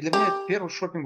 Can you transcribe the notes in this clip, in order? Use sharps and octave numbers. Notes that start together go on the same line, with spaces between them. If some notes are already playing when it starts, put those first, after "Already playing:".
G4